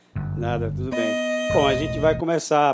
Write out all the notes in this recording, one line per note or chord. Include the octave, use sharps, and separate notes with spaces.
G1 F#2
B3 D#5
E1 A1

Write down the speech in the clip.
Nada, tudo bem. Bom, a gente vai começar.